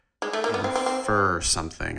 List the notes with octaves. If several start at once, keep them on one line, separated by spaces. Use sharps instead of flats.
G#3
A3
A#3
B3
C4
C4
C4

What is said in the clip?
infer something.